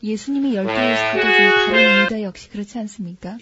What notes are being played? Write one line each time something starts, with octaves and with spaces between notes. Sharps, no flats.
A2
F#4 G#4
F4 C5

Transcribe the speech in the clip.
예수님이 열두 사도 중에 가론 유다 역시 그렇지 않습니까?